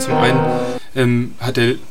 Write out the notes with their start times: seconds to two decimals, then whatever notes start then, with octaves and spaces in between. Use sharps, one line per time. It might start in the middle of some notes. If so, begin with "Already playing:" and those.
Already playing: C4
0.10 D#3 B3
0.26 D#3
0.45 B2